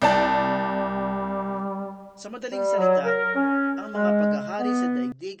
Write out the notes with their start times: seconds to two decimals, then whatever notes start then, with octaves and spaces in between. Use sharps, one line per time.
0.02 C2 G3 D5 A5
2.52 G3
2.78 F#3
3.05 A#4
3.35 C#4
3.94 G#3
4.59 B3